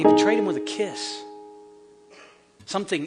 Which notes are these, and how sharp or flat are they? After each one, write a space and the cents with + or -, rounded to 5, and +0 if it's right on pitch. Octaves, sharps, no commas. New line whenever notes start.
D#4 +0 G#4 +0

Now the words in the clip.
he betrayed him with a kiss. Something